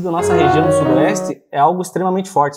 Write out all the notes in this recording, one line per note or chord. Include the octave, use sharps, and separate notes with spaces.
F#2 G#4
F4
F#4
D#3
C#4
C#4
F#3 D#4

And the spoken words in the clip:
da nossa região do Sudoeste é algo extremamente forte.